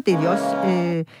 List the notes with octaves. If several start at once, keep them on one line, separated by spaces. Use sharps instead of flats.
C#3 E3 G#3 A#3 C#4